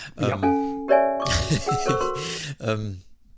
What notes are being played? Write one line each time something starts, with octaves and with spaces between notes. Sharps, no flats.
C#4 A4 F5 G#5
G4 A#4 C#5 D5 E5 G#5
C#6 D6
G#4 F#5 E6
A4 A#4 C5 C#6 E6
F#4 A#4 C6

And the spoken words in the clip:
ähm, ja. ähm,